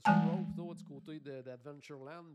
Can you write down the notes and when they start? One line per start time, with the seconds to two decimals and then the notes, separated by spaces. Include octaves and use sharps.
0.05 E3 G3 G#3 G#5 A5